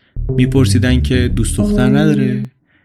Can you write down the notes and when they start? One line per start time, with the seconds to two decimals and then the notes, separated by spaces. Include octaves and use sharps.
0.17 D#1
0.29 C3
0.57 G2
0.89 D2
1.14 F#2
1.30 D#1
1.60 G#3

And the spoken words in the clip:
میپرسیدن که دوست دختر نداره.